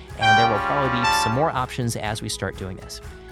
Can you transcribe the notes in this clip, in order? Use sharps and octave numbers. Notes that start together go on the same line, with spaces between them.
G3 C#4 F4 G5
A5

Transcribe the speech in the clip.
and there will probably be some more options as we start doing this.